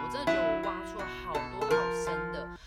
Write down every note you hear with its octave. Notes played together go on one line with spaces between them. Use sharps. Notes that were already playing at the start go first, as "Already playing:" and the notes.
Already playing: B2
F#3 E4
F#3
B2 F#4
B2 A4
A4
F3 A#4
F3